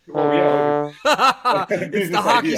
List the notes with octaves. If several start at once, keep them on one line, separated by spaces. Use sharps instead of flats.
D3